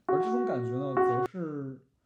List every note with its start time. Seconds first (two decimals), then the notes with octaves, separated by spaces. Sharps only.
0.09 F#4
0.97 F#4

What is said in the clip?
而这种感觉呢，则是